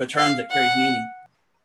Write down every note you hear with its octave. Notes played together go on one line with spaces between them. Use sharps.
F5
F#5